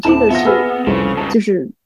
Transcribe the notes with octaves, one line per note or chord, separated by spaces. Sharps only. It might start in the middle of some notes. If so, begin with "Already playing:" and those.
D#1 C4 E4 A5 D6
E2 B3 F4 E5 A#6
G#4 B4 E5 E6 F6
C2 F2 C#3
G#2 C#3 A5